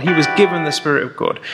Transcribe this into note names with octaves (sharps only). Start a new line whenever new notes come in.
E4 F#4 G4 B4 D5